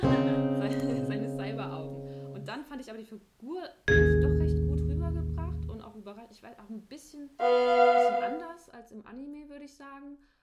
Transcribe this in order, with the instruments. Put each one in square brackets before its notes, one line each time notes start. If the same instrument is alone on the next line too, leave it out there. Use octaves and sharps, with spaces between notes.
[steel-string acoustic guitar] C#3 C4 D#4
[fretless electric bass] A1 D#2 C#3 [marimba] G#4
[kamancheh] B3 F5